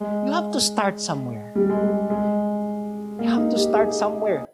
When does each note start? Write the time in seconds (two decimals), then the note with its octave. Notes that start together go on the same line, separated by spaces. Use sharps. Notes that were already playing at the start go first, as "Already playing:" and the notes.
Already playing: G#3
1.55 G3
1.70 G#3
1.83 G#3
2.10 G#3
3.19 A#3
3.37 D#4
3.56 G4
3.74 G#4